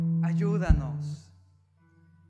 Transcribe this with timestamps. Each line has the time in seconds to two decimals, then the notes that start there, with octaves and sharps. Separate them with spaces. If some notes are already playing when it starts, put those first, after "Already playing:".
Already playing: E3
0.70 D3